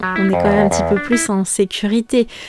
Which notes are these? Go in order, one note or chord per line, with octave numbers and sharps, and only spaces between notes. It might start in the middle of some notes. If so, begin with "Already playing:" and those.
F#3
E4
F2
E2
D#2
E2
D4
E4